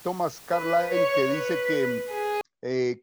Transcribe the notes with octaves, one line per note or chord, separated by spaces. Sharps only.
B4
C#5
B4
G#4